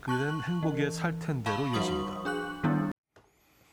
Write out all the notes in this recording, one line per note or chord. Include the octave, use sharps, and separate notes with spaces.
A5 C#6 F#6 F#7
E3
F5 A5 B5 C#6
F3 G3 F#4 C#6 D#6 F#7
D4 G#4 F#6 F#7
D#3 G3 B3 D4 E4